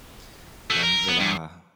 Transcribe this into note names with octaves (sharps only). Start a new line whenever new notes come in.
A3 F#4
A#4
B3
G2